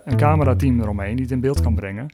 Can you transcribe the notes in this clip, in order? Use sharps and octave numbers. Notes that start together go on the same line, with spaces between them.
A2
F#2
F#2
E2
E2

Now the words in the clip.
een camerateam eromheen die het in beeld kan brengen.